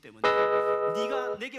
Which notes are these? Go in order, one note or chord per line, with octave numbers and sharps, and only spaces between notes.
G#4 B4 D#5 E6